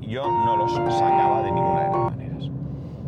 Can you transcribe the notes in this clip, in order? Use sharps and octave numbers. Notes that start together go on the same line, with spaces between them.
F4 A#5
D4
F5
G5
A5
G3 A#5
G3
F4 C#6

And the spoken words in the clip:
yo no los sacaba de ninguna de las maneras.